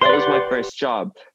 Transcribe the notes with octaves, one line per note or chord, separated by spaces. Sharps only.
G4 B4 D5 F#5 C6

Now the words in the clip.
That was my first job,